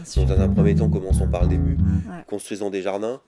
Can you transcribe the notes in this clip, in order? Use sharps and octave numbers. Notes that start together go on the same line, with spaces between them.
C2
D2 G2 G3 A3
E2 D#3 F3 G#3
C#2 A2 F3
A1 E2 C#3
E2 G2